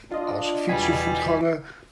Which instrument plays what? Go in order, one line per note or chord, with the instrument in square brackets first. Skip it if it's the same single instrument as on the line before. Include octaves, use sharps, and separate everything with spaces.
[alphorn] D4 [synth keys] F4 D#5
[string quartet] E2 G3 [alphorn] B2 [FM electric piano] G#5 B6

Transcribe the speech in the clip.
als fietser, voetganger,